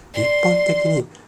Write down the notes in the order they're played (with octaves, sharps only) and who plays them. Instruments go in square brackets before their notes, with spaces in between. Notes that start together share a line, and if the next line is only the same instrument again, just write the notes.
[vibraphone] D5 [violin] C6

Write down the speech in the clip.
一般的に